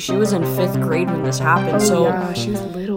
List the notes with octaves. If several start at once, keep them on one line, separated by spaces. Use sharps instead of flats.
C3 D#5
G3
C3
G3
C3
C3
G3
C3
C3
G3 G5
C3
F5
G3
G3
G3
A#2
G3